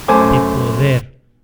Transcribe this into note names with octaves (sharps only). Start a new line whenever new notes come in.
F#2 A3 C5 G#5 D6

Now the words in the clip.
de poder